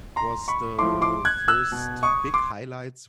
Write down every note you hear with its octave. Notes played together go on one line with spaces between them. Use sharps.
A#5 C6
B5 C#6
A2 F3 C6 D6
C6 D6
F#6 G#6
E6 F#6
B2
C#6 D#6
C6 D6